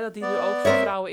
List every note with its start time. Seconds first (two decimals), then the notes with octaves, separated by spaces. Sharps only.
0.22 B3 D5
0.65 C4 A#4 C#5 E5